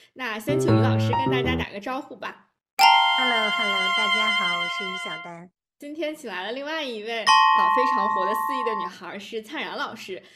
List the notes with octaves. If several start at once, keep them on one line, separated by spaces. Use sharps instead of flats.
C3
A2
A#5
C3
E2
F5 G5 A5 A#5 C6
A5 C6 C#6 A#6